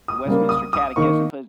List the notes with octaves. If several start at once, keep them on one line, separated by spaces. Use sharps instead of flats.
D#6
C#3 G3 A#3
D#6
D#6
D#3 A#3 D#4 C#6